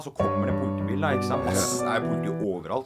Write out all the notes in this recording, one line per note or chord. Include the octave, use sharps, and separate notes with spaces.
G2 C#5 C#6
G2
G2
B2 D5 D6
C#5 C#6
B2
C#5 C#6
B2
D5 D6
E3